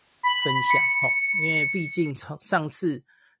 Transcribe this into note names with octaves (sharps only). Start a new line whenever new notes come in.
B5
C#7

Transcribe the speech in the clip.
分享哈。因为毕竟从上次